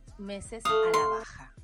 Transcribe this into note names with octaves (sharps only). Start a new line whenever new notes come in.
A3 F5 D#6
C6